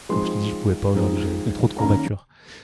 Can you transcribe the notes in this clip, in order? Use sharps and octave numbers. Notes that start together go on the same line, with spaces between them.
F3 G#3 C4 D#4 C6
F3 G#3 C4 D#4
D#3 A#3 C#4 A#5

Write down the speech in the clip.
Comme je t'ai dit, je pouvais pas aujourd'hui, j'ai trop de courbatures.